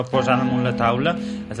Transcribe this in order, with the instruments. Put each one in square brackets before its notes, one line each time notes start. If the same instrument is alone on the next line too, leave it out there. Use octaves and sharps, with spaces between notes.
[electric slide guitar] G#3 B3 B4 E5 G5 G#5